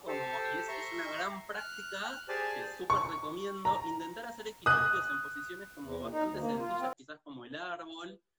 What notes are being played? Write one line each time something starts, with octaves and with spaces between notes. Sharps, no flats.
G4 A4 C5
E5 A#5 C6 C#6
F6 F#6
G4 G#4 C5 D5 G#5 A5
C#6
A#5
D#6 F#6
E2
A#2
D#4
D2
A#3
F4
C4